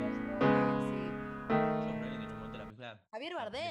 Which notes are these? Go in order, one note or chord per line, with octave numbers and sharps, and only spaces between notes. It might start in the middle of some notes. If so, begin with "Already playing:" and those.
Already playing: A2 B3 C#4
C#3 G#3 B3
D#3 A3